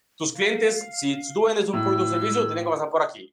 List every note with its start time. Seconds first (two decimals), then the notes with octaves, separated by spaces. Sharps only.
0.34 F5
1.73 A2 E6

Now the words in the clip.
tus clientes, si, tú vendes un producto o servicio, tienen que pasar por aquí.